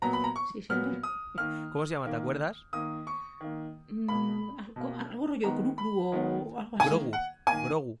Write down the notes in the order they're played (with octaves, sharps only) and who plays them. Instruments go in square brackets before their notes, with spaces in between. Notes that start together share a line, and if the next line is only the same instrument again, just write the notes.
[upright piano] A#2 F#3 B3 A#5
B5
A#5
C#6
A#2 F#3 B3 F6
D#6
D#3 A#3 F6
D#3 A#3
D#3 A#3 D#6
C#6
D#3 A#3
B2 A#3 B5
B2 A#3
D#3 G#3 B3 A#5
B5
D#3 G#3 B3
D#3 A#3 G#5
F#5
D#3 A#3 G#5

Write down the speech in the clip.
Sí, señor. ¿Cómo se llama? ¿Te acuerdas? Mm, algo, rollo Gru o algo así. Grogu. Grogu.